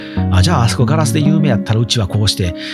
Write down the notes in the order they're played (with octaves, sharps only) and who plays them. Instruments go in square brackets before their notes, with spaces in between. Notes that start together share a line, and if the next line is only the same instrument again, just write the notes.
[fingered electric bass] F#2
A2
G3